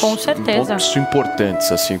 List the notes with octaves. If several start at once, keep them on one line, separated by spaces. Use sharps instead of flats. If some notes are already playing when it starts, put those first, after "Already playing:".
Already playing: E4 A4
E4
D4
E4 F#4
D4 F#4 B4
E5
E4 F#5
D4
E4
D4
E5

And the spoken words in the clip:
Com certeza. Pontos importantes, assim.